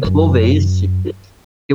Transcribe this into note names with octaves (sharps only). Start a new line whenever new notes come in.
F#2